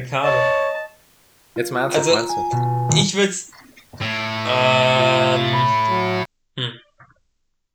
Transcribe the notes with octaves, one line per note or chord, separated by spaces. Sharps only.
C#5 D#5 A5
F4
A#5
G#5
B2
D#1
A2
F4
B5
F#3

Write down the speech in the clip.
Ricardo. Jetzt mal ernsthaft, also, meinst du? Ich würde ähm, hm.